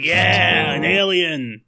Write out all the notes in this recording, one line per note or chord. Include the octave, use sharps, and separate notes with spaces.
G#2 F3 F#3
F2 D#3 G#3